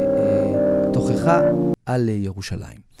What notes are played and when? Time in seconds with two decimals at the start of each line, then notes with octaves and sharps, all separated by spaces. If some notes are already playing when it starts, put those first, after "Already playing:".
Already playing: G2 D#3 G3 C4 C#5
0.53 D5
1.19 D3 F3 A#3 C#4 D5